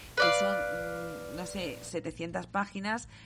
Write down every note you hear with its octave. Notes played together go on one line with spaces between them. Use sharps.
B4 D5 F5